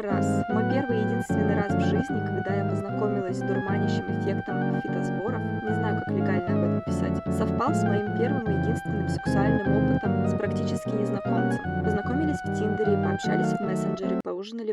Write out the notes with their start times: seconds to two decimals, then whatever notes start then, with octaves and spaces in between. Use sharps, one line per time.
0.09 G2 D#3 G#3 C4 F5
0.49 A2 F#3 B3 F#5
0.70 G5
0.89 A2 F#3 B3
1.29 F#2 D3 F3 A3 C#4 G5
1.69 F#2 D3 F3 A3 C#4 F5
1.82 G5
1.95 G5
2.09 G#2 D#3 G3 F#5
2.48 G#2 D#3 G3 F5
2.69 E5
2.89 B2 G3 C4 F5
3.29 B2 G3 C4
3.41 G5
3.55 G#5
3.68 G#2 D#3 F#3 A#3 G5
4.08 G#2 D#3 F#3 A#3
4.48 C#3 F#3 A#3 D4 F#5
4.62 G5
4.74 G5
4.87 C#3 F#3 A#3 D4
5.27 G#2 E3 A3
5.67 G#2 E3 A3 F#5
6.07 G#2 D#3 G#3 C#4
6.20 F5
6.33 F5
6.47 G#2 D#3 G#3 C#4 E5
6.56 D#5
6.65 E5
6.87 F2 D3 F#3 A3 C#4
7.26 F2 D3 F#3 A3 C#4
7.66 A2 F3 G#3 F5
7.86 G5
8.07 A2 F3 G#3 F#5
8.27 G5
8.46 F2 C#3 E3 G5
8.85 F2 C#3 E3
9.18 G5
9.25 E2 C3 D#3 G#3 C4 G#5
9.45 G#5
9.65 E2 C3 D#3 G#3 C4 G5
10.05 G2 D3 F#3 A#3 F5
10.24 D#5
10.44 G2 D3 F#3 A#3
10.85 B2 G3 A#3 C#4
11.25 B2 G3 A#3 C#4 F5
11.37 F#5
11.51 G#5
11.64 F2 D3 F#3 F#5
11.84 F#5
12.04 F2 D3 F#3
12.44 G2 D#3 G3
12.83 G2 D#3 G3 F5
13.03 G5
13.23 D#3 F#3 A3 F#5
13.44 F5
13.63 D#3 F#3 A3 E5
14.02 F#3 A3 C4 E5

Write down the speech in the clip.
раз. Мой первый и единственный раз в жизни, когда я познакомилась с дурманящим эффектом фитосборов, не знаю, как легально об этом писать, совпал с моим первым и единственным сексуальным опытом с практически незнакомцем. Познакомились в Тиндере, пообщались в мессенджере, поужинали